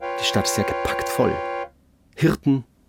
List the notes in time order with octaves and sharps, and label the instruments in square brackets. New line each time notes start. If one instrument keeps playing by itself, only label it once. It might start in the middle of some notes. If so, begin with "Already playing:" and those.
[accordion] F4 B4 C#5 F5 G5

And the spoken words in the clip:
Die Stadt ist ja gepackt voll. Hirten